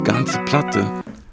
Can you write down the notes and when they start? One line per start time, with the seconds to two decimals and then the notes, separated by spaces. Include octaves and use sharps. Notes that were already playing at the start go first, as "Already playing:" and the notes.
Already playing: D#3 F#3 C4
0.14 D#5
0.28 E5
0.33 F#3 B3 F#5
0.53 C5
0.68 F#5
0.74 E5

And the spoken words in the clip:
ganze Platte,